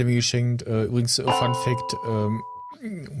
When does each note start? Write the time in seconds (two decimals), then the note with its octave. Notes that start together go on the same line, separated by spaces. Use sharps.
1.27 C4 A4 F#5 B5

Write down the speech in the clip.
er mir geschenkt. Äh, übrigens, äh, Fun Fact, ähm, um